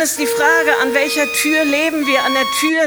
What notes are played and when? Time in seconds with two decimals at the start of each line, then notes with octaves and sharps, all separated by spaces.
0.19 A#4
1.05 D#6
2.03 C#6